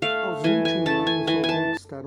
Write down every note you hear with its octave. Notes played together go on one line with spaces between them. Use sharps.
A3 F5
E3 G#5
G#5
A3 A5
G#5
E3 G#5
G#5
A5